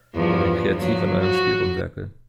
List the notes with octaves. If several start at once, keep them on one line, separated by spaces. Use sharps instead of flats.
E2 G2 F3
F3 F#3
F#4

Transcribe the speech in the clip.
wenn wir kreativ an eurem Spiel rumwerkeln.